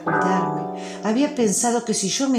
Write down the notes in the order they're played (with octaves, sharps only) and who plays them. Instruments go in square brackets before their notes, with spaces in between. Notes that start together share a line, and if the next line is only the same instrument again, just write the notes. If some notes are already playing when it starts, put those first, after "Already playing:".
[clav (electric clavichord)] F#3 D4 E4 G4 G#4 B4